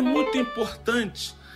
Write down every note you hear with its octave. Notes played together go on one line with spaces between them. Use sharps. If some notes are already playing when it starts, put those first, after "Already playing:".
D#4
C5
A4
D5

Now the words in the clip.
muito importante.